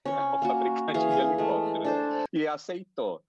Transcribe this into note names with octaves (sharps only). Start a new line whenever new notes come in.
C#4 C#5
A#3 F#4
E3 G#4 F5
G#3 A3
D4 A4 C5